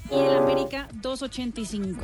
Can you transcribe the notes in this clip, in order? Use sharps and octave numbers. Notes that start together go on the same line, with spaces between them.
C#3 D4 F4 G4 G#4 C#5